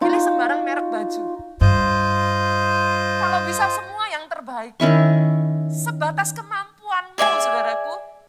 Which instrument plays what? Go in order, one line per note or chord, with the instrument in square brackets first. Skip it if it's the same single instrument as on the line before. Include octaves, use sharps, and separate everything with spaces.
[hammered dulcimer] D#4 F4 F#4
[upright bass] G2 [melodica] F4 C5 D#5
[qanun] D#3 C#4 E4 C#6
[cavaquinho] G#4 D5 E5 G#5